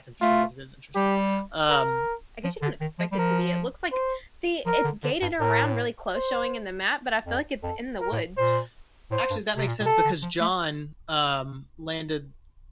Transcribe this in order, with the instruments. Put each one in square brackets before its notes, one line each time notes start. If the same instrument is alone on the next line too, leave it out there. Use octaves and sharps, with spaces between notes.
[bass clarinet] A3 [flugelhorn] F4
[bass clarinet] G3 [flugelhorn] G4
[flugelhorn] A#4
[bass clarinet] F3
D3
D#3
F3
G3
[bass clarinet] F3 [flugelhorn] A#4
[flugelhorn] C5
[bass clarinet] F3 [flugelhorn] A#4
[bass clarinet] D3
D3
G2
[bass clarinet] A2 [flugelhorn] A#4
[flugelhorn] C5
[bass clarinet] F2
[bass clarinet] F2 [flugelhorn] A4
[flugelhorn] A#4
[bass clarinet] A2
[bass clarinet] A#2 [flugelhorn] C5
[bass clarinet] A2 [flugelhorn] C5
[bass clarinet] G2
C3
A#2
A#2
[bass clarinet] C3 [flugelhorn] A4
[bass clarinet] D3
F3
A3